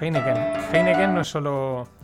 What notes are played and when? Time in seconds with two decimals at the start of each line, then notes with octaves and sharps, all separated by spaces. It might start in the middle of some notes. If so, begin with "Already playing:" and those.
0.15 G2 E5
0.35 A3
0.54 G2
0.74 G2 E5
0.94 G2 F#5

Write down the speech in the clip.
Heineken. Heineken no es solo.